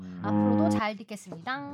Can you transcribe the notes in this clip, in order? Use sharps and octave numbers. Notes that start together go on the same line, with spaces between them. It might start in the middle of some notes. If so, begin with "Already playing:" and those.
G#2